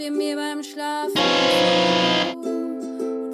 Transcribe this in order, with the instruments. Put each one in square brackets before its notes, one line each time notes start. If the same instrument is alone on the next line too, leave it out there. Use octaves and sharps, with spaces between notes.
[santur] F3 C#4 C5 [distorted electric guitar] D#4 B4